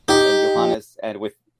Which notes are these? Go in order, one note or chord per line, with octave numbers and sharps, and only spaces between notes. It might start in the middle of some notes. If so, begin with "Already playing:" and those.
D#4 G4
F3